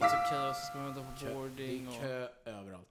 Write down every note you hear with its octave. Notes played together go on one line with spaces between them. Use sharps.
F5 D6 E6 B6